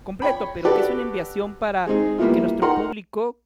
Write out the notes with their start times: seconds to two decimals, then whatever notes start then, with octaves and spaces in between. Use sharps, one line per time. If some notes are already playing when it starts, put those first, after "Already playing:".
0.22 C#5 G5 B5
0.65 F#4 G4 A4 B4 D5
1.86 G#3 C4 D#4 G#4
2.18 G3 A#3 B3 E4 F4
2.62 D#4 A#4 F#5 G5 A#5 C6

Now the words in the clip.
completo, pero ¿qué es una enviación para que nuestro público,